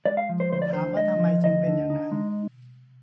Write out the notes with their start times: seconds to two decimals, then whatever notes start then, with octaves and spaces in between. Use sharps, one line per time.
0.05 G#3 D5
0.17 F5
0.29 F3
0.40 C5
0.52 D2 C5
0.62 D5
0.73 D3 C5
0.97 G#3 D#5
1.20 F3
1.44 D2 D#5
1.67 D3
1.90 D#4
2.12 G#3